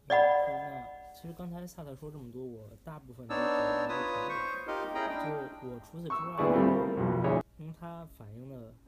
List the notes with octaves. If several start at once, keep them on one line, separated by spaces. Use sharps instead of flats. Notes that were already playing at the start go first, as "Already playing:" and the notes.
D5 D#5 F#5 B5
B3 D4 D#4 C#5 D5 E6
F4 B4 C#5 D#6
C5 C#6
D#4 F4 G4 A#4 D#5
C#4 E4 G#4 D#5 G5 A#5
D4 G5
C#6 E6
D2 B3 E4 G#4 D5 C#6
G3 A3 C4 E4 F4
A#4
B1 F2 B2
D2 E4 G#4 C#5